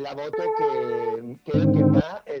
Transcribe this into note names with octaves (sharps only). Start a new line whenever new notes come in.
A4
G#2 D3 D#3 C4